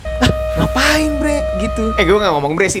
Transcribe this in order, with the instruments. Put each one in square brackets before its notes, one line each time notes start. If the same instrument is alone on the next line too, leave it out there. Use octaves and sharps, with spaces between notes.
[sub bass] B1 [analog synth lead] D#5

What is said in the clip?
ah ngapain bre gitu eh gue nggak ngomong bre sih